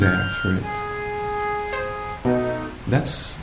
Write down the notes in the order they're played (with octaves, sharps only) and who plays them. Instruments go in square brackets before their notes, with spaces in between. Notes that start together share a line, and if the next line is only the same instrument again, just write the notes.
[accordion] F6 G6
G#4
[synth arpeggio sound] C5
[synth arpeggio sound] B2 [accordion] A3 D#4